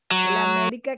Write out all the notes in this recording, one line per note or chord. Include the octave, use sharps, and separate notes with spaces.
F#3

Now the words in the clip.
el América